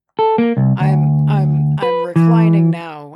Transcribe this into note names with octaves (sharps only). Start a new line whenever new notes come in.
A4
A#3
C2
D2
B4
E3